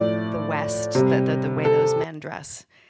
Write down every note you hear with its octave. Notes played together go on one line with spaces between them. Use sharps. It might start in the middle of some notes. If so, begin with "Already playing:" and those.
Already playing: A2 F3 A3 D5
C3 G3
A4